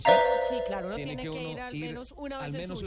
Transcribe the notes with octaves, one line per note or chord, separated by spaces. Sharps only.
B4 C5 D5 E5 F5 A#5